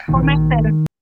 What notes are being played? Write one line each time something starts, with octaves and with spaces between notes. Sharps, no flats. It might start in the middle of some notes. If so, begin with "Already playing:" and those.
A#1 A#2 D#3 E3
D#3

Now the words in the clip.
Comenten,